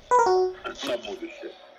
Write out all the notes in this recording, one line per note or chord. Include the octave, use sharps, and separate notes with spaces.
B4
A#4
F#4